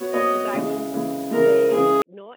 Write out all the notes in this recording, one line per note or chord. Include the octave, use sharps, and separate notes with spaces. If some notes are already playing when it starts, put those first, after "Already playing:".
Already playing: B3 F#4 C#5
B3 F#4 C#5 D#5
C#3 E3 G#3
C#3 E3 G#3
C#3 E3 G#3 A#4
C#3 E3 G#3 G#4